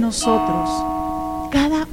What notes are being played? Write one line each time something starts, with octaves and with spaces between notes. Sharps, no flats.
D#4 E5 F#5 A#5 C#6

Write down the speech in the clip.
nosotros, cada